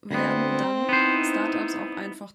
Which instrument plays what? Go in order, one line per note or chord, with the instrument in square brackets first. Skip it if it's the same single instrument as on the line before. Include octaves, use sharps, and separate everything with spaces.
[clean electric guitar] D2 B3 [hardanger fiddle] C4
[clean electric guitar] B3 C5 [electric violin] D#4 E4